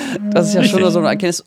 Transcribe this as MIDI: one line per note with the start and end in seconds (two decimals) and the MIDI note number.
0.15 1.16 56